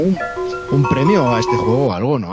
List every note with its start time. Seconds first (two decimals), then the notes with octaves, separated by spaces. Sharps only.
0.16 F5
0.20 B4 D#5
0.36 F#4
0.52 B4
0.68 F#4
0.84 B4 A#5 C#6
1.00 F#4
1.05 B5 D#6
1.16 B4
1.26 A#5 C#6
1.32 F#4
1.47 F#4 G#5 B5
1.64 F#4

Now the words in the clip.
Un, un premio a este juego o algo, ¿no?